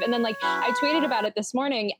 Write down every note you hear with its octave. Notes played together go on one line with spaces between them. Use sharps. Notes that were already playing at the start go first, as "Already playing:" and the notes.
Already playing: C#5
F#3 C#4 E4 B4
F#3 C#4 E4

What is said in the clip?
And then like I tweeted about it this morning.